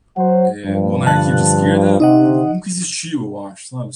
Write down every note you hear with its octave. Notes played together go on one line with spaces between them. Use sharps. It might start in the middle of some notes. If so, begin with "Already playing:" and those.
F#3 C5 F#5
G2 F3
D3 A5 F#6
C3 D#4 D#5 F#5